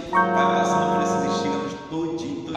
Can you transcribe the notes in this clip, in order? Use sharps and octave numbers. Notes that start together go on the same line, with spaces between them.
D#2 G#2 F#3 F4 A#4 A#5 C#6 G6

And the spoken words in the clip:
vai passando por esses estígamas todinho, todinho.